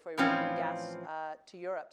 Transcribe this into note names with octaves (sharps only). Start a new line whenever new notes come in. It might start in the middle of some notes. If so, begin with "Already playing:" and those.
A2 E3 F3 C4 C#4 F4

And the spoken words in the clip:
for Iranian gas uh, to Europe.